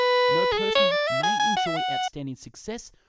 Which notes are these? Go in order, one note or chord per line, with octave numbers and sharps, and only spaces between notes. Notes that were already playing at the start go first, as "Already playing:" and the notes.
Already playing: B4
G#4
A4
C#5
D5
E5
G#5
G#5
F#5
E5
F#5